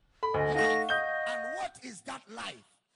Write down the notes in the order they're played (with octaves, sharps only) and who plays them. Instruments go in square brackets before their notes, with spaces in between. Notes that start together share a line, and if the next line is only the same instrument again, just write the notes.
[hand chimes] A4 [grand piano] B5
[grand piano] D2 [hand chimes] A4 F#5 G#5 [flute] D#5
[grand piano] A3 D#4 [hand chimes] F5 F#5 C#6 [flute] A#6
[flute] D#5 [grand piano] D#6 G6 G7